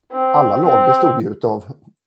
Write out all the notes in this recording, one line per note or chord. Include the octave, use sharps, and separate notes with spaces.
C4
C4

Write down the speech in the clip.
alla lag bestod ju av